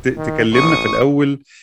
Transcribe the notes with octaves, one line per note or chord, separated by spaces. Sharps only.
D#3
A#1 C#6 D#6